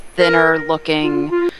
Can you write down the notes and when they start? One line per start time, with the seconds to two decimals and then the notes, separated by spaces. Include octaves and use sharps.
0.19 A#4
1.03 F4
1.31 F4